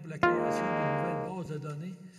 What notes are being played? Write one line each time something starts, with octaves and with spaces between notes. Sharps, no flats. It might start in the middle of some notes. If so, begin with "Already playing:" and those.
D#2 G#3 A#3 F4